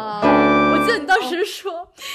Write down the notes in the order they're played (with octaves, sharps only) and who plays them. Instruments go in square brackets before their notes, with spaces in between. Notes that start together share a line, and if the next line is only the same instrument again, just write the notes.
[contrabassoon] D2 [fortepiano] C#4 D4 [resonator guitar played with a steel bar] A4 B4 E5 [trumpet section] G5 D6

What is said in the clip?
啊，我记得你当时说，